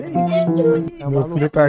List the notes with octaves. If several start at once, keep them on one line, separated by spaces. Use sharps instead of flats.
F3 F5
E5
E3
C5
A#4